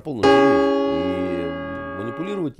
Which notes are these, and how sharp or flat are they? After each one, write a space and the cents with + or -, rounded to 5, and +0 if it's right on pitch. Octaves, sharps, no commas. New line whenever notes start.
C#4 +10 E4 +0 G#4 -35